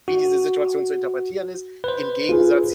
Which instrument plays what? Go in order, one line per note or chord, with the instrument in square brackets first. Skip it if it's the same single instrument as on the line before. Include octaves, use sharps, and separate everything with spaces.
[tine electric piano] F#4
B4 C5
[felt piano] F4 G#4